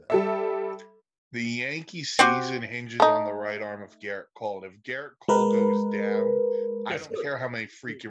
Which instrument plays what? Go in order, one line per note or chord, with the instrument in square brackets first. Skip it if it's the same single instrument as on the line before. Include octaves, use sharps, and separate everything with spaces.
[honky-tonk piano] G3 A4 E5
[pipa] C4 F#4 G4
[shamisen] A3 D#4
[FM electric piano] G#3 A#4 B4